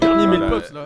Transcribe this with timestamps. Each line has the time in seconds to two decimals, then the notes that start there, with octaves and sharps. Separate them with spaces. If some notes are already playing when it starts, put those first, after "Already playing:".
0.02 E4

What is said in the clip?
derniers miel là, pops là.